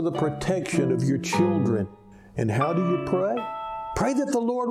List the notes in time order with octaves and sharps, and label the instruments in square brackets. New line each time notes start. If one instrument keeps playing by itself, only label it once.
[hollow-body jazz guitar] C#2 D5 F#5
F3 E4 D5
G#2 G3 G#4 B4 A#5
[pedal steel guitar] C#3 E4 D6 [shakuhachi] D5
[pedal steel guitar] E5 [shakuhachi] A5